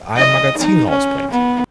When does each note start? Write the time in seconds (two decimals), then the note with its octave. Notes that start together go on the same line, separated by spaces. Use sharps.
0.17 D#5
0.58 D#4
0.90 C#4
1.31 B3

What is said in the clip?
ein Magazin rausbringt